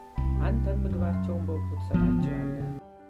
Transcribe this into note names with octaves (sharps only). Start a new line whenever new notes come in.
C2
F#2
G#1 F3 B3
C#3
C#3